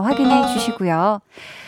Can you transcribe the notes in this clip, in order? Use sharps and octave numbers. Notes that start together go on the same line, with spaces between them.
A#3
B3
C#4
B3
A#3